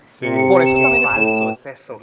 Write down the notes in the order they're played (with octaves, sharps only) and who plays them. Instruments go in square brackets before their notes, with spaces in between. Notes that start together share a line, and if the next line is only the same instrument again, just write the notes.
[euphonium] C3 [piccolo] C#7
[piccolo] E7
[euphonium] A2